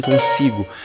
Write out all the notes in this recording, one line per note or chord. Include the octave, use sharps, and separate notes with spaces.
F#5
C#5
A#4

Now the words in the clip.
consigo.